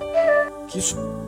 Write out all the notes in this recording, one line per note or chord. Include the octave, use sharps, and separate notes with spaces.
E5
D5